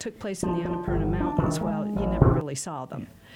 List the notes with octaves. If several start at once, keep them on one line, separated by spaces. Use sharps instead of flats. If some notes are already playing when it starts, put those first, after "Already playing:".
F3
F3
G1
D4
D#3
G#3
A1
B2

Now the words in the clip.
took place in the Annapurna Mountains. Well, you never really saw them.